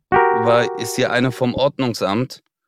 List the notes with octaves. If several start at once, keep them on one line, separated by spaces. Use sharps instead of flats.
F#4 G4 A#4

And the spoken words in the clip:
war, ist hier eine vom Ordnungsamt